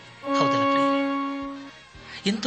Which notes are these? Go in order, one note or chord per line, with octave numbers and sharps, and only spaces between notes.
C#4 C#5